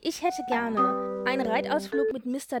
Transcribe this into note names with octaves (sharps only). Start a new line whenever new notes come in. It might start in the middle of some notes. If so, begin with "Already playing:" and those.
F#5
C2 B2 A5
G3 C4 B4 D#6
A4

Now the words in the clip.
Ich hätte gerne einen Reitausflug mit Mr.